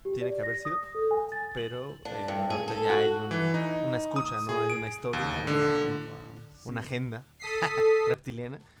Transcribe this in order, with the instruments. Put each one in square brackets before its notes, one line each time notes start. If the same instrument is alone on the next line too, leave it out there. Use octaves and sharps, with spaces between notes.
[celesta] G4
D5
A#6
D#6
A4
G#5
A6
F#7
[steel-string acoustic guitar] D4
G2
G#4
A4
F#4
[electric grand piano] E3
D#4
D#6
G#4
D7
D#2
D3
[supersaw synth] A4 D#6 B6 C7